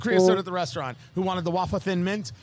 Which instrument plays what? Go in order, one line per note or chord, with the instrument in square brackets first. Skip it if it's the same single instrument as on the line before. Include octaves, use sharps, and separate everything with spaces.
[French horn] F#3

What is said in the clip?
Creosote at the restaurant who wanted the waffle thin mint.